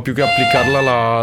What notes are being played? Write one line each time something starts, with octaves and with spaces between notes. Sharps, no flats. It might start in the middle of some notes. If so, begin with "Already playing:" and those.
F5
A5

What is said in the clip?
più che applicarla la,